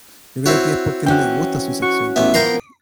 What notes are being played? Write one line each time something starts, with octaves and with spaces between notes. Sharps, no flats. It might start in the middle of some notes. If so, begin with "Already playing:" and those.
C4 E4 F#4 C#5
E3 C#4 F#4 G5
F#4 C#6
A1 B3 E5
F3 A#3 B3 G5 A#5 C6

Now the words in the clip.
Yo creo que es porque no le gusta su sección.